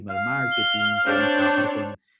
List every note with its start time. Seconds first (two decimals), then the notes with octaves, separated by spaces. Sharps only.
0.10 F5
0.52 G7
1.06 C4 D4 C#5 G6